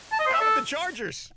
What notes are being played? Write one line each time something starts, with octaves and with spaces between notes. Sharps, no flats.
A5
D#5
C5
E5
A4